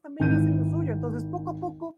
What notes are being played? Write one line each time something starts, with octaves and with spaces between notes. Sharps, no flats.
G#1 E3 G6 D#7